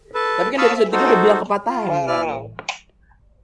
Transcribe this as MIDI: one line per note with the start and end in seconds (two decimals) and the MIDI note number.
0.15 0.49 69
0.15 0.49 71
0.15 0.49 81
0.58 0.74 77
0.58 0.74 81
0.58 0.74 83
0.58 0.74 85
0.58 0.74 87
0.58 0.74 88
0.76 0.86 76
0.92 1.39 63
0.92 1.39 66
0.92 1.39 69
0.92 1.39 72
1.69 1.98 65
2.07 2.21 64
2.07 2.21 74
2.07 2.21 89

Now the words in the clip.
Tapi kan di episode 3 udah bilang ke Pak Tani. Parah.